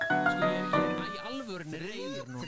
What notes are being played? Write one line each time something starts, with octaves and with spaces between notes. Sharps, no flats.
G#6
D3 F#3 B3 F#5 F#6
F5 F6
D3 F#3 B3 D#5 D#6
F2 D#3 F#3 B3 D5 D6